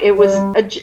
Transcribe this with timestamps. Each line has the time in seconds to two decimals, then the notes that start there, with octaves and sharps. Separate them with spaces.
0.17 G3 D5
0.33 G3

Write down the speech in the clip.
It was a,